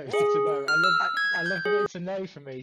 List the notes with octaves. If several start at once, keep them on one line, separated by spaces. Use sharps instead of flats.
G#4
F6
E6
G#6
G6
G#4